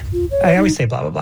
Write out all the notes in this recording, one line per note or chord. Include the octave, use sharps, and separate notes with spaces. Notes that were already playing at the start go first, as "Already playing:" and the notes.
F4
C#5
D#4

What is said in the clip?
I always say blah blah blah.